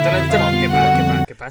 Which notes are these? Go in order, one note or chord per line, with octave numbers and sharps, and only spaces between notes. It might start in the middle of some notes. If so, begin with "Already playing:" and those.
Already playing: D3 E4 E5
F2
G3 F4 F5
B3
D3 F#4 F#5
F2